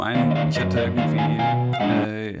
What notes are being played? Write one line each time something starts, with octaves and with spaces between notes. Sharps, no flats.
D#3 A#3 D5 F5
D#5
D5 F5
F#2 B4 D#5
A#4 D5
D#3 A#3 D5 F5
F5 G#5
B2 F5 G#5
F5
G#3 D4 D#5 F#5